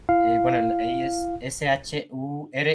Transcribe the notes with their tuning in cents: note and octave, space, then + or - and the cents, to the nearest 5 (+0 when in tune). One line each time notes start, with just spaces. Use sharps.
E4 +40 F5 +0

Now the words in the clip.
Bueno, ahí es S-H-U-R-U-T-I